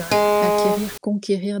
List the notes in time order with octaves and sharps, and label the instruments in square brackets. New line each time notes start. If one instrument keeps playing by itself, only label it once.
[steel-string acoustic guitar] G#3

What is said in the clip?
euh, acquérir, conquérir